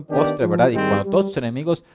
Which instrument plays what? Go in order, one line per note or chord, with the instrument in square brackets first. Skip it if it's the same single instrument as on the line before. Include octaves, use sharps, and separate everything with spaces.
[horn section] D#3 B3 D4 G4 D5
[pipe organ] F3
[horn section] G#2 D#3 G#3 C4 [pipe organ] G3
[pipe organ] G3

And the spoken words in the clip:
postre, ¿verdad? Y cuando todos tus enemigos,